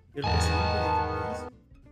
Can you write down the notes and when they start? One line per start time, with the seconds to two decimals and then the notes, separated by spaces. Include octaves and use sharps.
0.24 E2 G#2 D#3 B3 G#5 A5